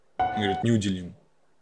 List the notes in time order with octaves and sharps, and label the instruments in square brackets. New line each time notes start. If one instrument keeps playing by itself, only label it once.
[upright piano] F#5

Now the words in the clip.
Он говорит, не уделим.